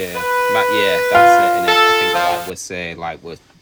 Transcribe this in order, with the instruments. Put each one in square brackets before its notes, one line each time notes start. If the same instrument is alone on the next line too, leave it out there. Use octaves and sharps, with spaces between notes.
[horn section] B4
[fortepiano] F4
[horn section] A4
F3